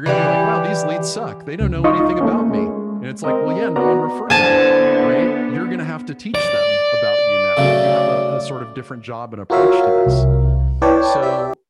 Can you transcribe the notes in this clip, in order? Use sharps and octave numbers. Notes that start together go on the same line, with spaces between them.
E3 G3 G4
C#2
D#4 F4 D#5 C#6
A3 A#3 C#4
G#3
C4 A#4 D#5
B3 F#4 D5 A#5
D3 B3 E4 C5 G#5 A5
D5 A#5
C#3 F#3 A3
F4 F#4 A#4 C#5 E5 F5
C2
E4 B4 C#5 D5 G5 A5
G4 D5 E5